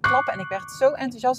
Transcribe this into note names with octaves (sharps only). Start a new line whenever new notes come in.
C#6 D6 F#6 C7